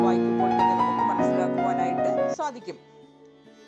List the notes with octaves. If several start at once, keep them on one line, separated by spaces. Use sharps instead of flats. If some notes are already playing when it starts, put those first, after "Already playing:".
Already playing: A#2 F3 A#3 G#5
F#5
G#5
A#5
B5
A#5
C#3 F#3 B3 D#5
F5
F#5
D#5
C#5